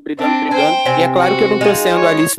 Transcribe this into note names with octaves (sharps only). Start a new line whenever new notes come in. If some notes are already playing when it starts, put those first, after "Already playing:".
C4 D4 E5
C5 G5 G#5
C3 C4 G#5
F#4
G#3 D#4 F4
C#5